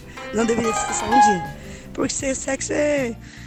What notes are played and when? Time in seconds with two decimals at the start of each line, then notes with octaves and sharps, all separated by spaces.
0.17 C4
0.40 G4
0.64 G#4 D#5
0.76 G5
0.88 F4 C6
1.00 A#5
1.12 G#4 G#5